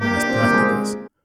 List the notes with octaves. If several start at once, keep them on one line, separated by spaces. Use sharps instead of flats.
A#3 G4
D4
C4
A#3
G#3 C4